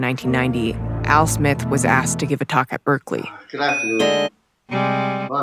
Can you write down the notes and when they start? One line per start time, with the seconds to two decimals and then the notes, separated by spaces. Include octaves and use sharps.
0.21 D#2 D#3 A#3
0.67 A1 F2 A2 D3
1.54 E2 B2 E3 A3 B3
3.69 D#7
3.99 D#2 D3 G#3 A#6 G7
4.69 C3 G3 G#3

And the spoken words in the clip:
1990, Al Smith was asked to give a talk at Berkeley. Good afternoon. Well,